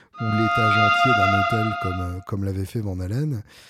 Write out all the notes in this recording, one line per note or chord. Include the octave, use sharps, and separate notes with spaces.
F5 D#6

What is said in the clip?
ou l'étage entier d'un hôtel comme, comme l'avait fait Van Halen,